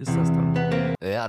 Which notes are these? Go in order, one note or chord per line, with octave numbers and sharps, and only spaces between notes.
E2 C3 E3
B3
A#3 C4